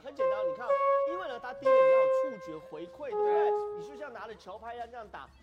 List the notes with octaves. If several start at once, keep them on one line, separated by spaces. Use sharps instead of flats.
C5
C#5
C5
G#4